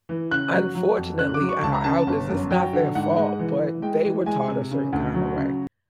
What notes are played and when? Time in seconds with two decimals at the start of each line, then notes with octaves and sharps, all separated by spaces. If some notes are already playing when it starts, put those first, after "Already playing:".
0.09 E3
0.31 C#3 F#6
0.54 F#3
0.75 F#3
0.97 F2
1.19 C#3 F#6
1.34 D6
1.41 F#3
1.49 C#6
1.63 C#2 A5
1.74 A#5
1.84 C#3 A5
2.07 G1
2.30 F#2
2.51 F#3 G5
2.73 D3
2.95 G#2 F#5
3.17 G#3
3.39 E3
3.60 E3
3.82 G#3 G5
4.05 E3
4.26 G#3 G#5
4.48 C3
4.71 C#3
4.93 D2
5.15 F#3
5.36 C#3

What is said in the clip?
unfortunately, our elders, it's not their fault, but they were taught a certain kind of way